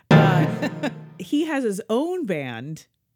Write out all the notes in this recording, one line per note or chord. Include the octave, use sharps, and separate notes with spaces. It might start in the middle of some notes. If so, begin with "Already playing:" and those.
B2 D#3 F3 A3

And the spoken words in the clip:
Uh, he has his own band